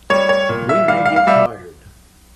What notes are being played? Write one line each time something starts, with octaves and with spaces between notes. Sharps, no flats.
G3 C#5
C#5
A#2
E5
G3 F5
F5
F5
G3 E5